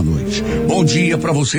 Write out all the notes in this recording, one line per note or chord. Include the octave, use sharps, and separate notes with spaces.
G3
G#3
A3
D#3 A#3
D#3